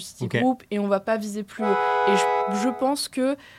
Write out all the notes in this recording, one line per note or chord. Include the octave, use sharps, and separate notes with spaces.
G#4 B4 E5 F#5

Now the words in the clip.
City Group et on va pas viser plus haut. Et je, pense que